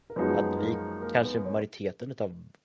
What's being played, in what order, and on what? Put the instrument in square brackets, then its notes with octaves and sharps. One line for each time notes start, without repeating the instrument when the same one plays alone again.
[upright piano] A#4
[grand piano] F#2 F3 G#3 D#4 F#4 [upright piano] B3 B4
[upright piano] B3 B4
A#3 A#4
A#3 A#4
B3 B4
C#4 C#5